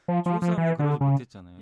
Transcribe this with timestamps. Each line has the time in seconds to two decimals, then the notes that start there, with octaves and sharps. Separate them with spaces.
0.08 F3
0.26 F3
0.42 F3
0.58 E3
0.79 D3
1.01 C#3